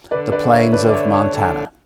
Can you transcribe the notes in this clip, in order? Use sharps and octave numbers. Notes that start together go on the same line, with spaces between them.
D3 B4 D5
B4 D5
C#5 E5
D3 B4 D5
D5
C#5 E5
A4 C#5
D3 A4 C#5